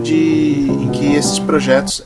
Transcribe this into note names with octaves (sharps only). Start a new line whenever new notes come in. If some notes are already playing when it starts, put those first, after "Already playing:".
Already playing: A#2
F#3
A#2
C#3
C#2
B2
C2
G3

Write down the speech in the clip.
de, em que esses projetos